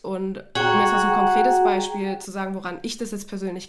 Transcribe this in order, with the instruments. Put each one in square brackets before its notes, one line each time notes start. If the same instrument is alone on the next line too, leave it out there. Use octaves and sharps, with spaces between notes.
[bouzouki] F#4 [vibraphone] G#4 G5 A#5